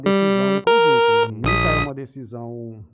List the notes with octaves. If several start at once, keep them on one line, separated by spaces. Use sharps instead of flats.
G3
A#4
A#1 D#6 B6